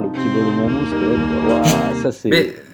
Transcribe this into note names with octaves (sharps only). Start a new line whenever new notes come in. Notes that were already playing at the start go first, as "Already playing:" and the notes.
Already playing: C3 F3 D#4
C3 C4
F3 D#4
D#2 A#3
D#3 G3 D#4 A#4
D#2
D#3 G3 D#4 A#4
C3 A#3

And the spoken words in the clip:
le petit bonhomme en mousse quand même. Waouh, ça c'est Mais